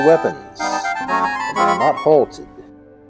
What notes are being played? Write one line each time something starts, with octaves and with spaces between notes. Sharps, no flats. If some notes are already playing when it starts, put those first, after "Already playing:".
Already playing: G5 A5
B3 E4
G3 B3 D#4 F5 G5
G5 A5
F5 G5
G5 A5
F#3 A3 C#4 G#5 A#5
G#5 A#5
C6
A5 B5
G#3 C4 F4 B5 C#6
B5 C#6
A#5 C6
C#6